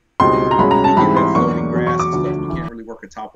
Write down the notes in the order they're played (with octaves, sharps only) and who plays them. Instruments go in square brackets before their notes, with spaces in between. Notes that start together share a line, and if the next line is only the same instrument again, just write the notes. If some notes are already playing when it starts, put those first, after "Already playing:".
[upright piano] C#2 B2 G3 C4 D#4 C6
A#5
C2 B2 G#3 C#4 B5
A#5
A5
G#2 E3 G3 C4 E4 B5
C6
E2 B2 F#3 A#3 D4 C#6
E2 B2 F#3
C#6
D6
D2 D3 F3
E3